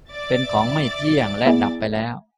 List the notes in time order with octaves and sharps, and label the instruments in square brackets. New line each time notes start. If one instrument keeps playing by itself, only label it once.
[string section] D5 E5 A6
[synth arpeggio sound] B3 E4 G#4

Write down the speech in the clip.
เป็นของไม่เที่ยงและดับไปแล้ว